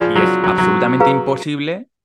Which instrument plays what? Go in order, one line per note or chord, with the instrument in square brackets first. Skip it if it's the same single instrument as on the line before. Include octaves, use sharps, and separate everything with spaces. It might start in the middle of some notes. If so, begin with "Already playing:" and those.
Already playing: [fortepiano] F3 [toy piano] G#4 D5 G#5 B5
[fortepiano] F#3
F#3
F#3
[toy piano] G#4 B4 F5 A#5